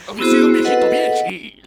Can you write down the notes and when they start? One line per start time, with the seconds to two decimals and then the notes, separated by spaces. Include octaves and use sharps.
0.19 B3 C4 E4 F#4 G#4 C5
0.65 A4 B4 D#5 F#5